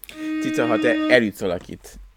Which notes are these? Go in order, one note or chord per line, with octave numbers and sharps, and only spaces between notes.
D#4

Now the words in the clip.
Cica, ha te elütsz valakit,